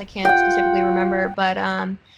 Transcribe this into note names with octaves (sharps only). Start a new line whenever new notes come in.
F4 F#5 G5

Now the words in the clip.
I can't specifically remember, but um,